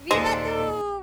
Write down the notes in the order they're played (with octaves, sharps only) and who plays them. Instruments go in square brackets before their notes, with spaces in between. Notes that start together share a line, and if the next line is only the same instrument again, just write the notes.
[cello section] D#2 A#2 A4 [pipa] G#3 [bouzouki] D4 C5 [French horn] D#4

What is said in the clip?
¡Viva tú!